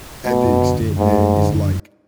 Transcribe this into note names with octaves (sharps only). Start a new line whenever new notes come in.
B2 A3
F#2
D3
F#2
G#2 A3
F#2
D3
F#2